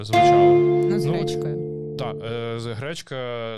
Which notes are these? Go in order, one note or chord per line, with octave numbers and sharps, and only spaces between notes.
D2 F4